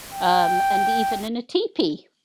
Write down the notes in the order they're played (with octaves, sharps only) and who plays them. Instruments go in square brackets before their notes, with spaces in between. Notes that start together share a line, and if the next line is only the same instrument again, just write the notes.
[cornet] G5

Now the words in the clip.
um, and even in a teepee.